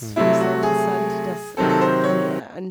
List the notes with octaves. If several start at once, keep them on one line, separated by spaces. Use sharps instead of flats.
C3 F#3 A3 E4
F#4
G#4
C3 D#3 F#3 C4 A4
A4
C5
C#5